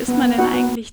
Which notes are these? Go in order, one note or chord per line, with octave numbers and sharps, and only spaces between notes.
B3
B3
D#4 F#4 F#5
B3